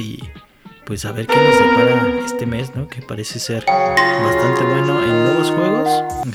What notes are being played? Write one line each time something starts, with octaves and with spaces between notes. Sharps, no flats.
B3 C4 A#4 B4
C#3 F#3 G5
F4 C6 A#6
D#3
F#5